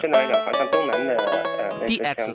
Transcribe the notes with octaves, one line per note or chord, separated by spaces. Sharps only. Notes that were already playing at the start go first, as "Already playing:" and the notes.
A3 E5
E5
C#4 D5
C#5
E3 B4
B4
C#5
E3 B4
C#5
G#3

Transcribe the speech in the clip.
现在来讲的话，像东南的呃，DX。